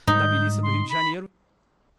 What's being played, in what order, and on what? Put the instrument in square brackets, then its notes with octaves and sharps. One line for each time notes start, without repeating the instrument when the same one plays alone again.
[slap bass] G#2 G3 [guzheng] D#4 [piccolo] G6
[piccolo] C6
B5